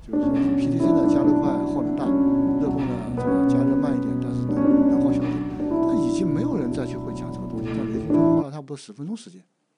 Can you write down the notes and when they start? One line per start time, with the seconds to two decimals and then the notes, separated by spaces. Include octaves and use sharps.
0.13 D4
0.22 B2 C#4
0.43 F#3
0.63 B2
0.80 E4
0.84 F#3 D4
1.04 F#3 D4
1.24 F#3 D4
1.45 F#3
1.65 F#3
1.85 F#3
2.05 F#3 C#4
2.26 B2
2.46 F#3
2.66 F#3
2.87 F#3
3.07 B2
3.17 B3
3.27 F#3 C#4
3.47 B2
3.68 F#3
3.88 F#3
4.08 B2
4.29 B2
4.49 F#3 D4
4.57 C#4
4.65 B2 D4
4.89 F#3
5.10 F#3
5.30 F#3
5.51 F#3
5.60 D4
5.71 B2 E4
5.91 F#3
6.11 B2
6.31 B2
6.52 F#3
6.72 F#3
6.93 F#3
7.13 B2
7.33 F#3
7.53 A2
7.73 A2
7.94 A2
8.10 D4
8.14 E3 E4